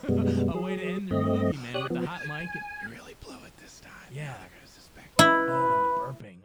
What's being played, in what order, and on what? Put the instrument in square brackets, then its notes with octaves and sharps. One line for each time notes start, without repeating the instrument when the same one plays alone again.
[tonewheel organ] F#2 B2 G3 G#3 B3
F#3 G#4
G2 A3 C4 D#5
G4 C#5 D5 D#6 F#6
F3 B3
G#5
[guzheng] E4 [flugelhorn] B4